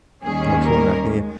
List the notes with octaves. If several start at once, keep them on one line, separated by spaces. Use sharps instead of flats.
D#2 D#3 G3 A#3 C#4 G#4
A#4
G#3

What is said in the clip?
man schon merkt, nee,